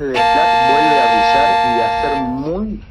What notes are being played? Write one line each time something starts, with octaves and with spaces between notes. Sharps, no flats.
A#3 A5